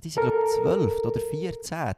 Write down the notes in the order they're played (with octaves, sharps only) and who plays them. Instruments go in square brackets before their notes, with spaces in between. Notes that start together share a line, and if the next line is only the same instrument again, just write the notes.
[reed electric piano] A4 A#4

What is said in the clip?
die sind glaube ich 12 oder 14